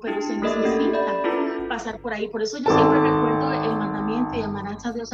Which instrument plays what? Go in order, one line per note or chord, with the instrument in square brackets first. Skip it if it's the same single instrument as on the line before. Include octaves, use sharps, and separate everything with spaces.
[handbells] D4 E4 G4
A3 A#3 A4 A#4 D#5 E5
C#4 D4 F#4 G4 A4
D5 E5 B5
C#4 E4 F4 A4 B4
[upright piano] G#1 A4 A5